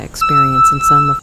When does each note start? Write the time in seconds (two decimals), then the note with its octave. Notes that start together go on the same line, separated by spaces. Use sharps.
0.21 E6